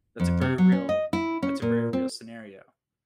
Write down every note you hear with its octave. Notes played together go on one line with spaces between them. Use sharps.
F2
C3
F#3
C#4
D#5
E4
C#4
A#2
C4